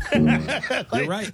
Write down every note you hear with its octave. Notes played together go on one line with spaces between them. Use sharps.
D#2 D#3 F#3